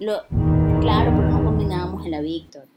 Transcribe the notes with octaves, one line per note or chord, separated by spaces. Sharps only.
D1 G#1 E2 A#2 D#3